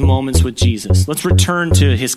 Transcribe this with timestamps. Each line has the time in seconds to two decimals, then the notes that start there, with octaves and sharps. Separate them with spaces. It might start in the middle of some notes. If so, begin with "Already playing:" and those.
0.03 E2
0.07 F#2
0.35 E2
0.62 F#2
0.90 F#2
1.31 F#2
1.71 F#2